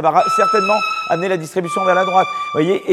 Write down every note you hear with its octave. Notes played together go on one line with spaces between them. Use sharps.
E6
D6